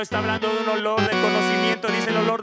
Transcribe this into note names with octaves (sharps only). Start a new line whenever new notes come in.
G2 B3
A#3 A4
G#2 G3 G#3 G5 E6
F#3 B3 F#4 C#5 D6
F#3 A#3 D5 G#5 C#6
F3 G#3 A#3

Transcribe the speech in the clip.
Está hablando de un olor del conocimiento, dice el olor